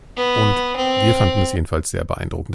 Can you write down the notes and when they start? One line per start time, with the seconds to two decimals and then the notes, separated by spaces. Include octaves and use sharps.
0.16 B3
0.76 C4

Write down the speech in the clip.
Und wir fanden das jedenfalls sehr beeindruckend.